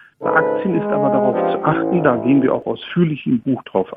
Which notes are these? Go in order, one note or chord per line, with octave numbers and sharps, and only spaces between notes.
G#1 G#2 C#3 A4 B4
G#3
F3 B3 C4 D4 F4 G4
A1